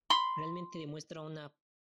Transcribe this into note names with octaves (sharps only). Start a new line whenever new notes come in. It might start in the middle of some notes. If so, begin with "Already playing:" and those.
B5 C6